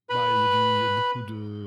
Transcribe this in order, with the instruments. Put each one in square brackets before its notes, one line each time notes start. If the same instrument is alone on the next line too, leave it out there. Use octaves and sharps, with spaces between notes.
[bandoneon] B4 B5